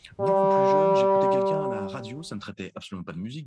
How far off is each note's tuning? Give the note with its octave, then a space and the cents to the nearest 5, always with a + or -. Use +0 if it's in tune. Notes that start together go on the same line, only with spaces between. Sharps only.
G3 -15